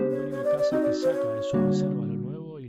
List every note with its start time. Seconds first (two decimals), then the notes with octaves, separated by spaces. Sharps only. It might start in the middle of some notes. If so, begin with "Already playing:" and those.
Already playing: G#3 B3 D4 G4 C5
0.11 C#5
0.31 C#5
0.44 D5
0.58 D5
0.72 C4 D#4 F#4 D#5
0.83 D5
1.02 C5
1.13 C#5
1.53 D3 G3 A#3 D4 F#4